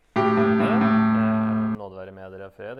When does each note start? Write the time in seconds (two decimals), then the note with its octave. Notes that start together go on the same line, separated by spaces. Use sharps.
0.16 A2 G4
0.37 A2
0.60 A2
0.81 A2